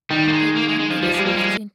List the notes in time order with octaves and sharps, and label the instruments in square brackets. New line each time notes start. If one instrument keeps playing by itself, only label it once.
[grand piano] D#3 [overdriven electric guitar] G3
[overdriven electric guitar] A#3
G#3
A#3
G#3
G#3
F3
[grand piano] F3 [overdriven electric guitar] G3
[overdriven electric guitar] G#3
[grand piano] G3
[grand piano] F3 [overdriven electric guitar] A#3
[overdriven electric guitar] G#3